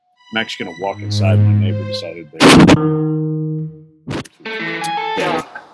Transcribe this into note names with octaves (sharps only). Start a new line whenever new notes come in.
B5
B6
G#2
C5
D#3
A3
E3
G#5
A4
D#3 B3